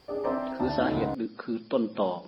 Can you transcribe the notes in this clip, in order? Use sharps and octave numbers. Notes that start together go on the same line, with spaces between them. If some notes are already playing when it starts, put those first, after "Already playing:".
D4 G#4 D5
C4 E4 C5 D5 A#5
D2 D4 A5
A3 C#4 D#4 F4
C#2 G#2